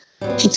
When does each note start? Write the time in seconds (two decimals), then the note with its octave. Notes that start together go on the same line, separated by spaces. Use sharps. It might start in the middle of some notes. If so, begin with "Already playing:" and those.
0.21 G3
0.24 F#3
0.27 B3
0.30 C4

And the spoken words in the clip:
Mutta